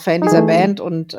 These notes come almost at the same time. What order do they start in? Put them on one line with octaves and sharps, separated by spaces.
D#4 G#4 E3 A3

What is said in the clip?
Fan dieser Band und